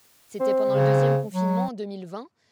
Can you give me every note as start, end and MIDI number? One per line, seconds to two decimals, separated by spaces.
0.40 1.20 60
0.69 1.20 49
1.32 1.64 54